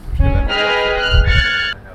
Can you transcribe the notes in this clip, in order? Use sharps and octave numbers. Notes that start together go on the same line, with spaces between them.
C#4
G#4 B4 D#5 G5 B5 F6
F6 F#6
F6 F#6 G#6 A6 C#7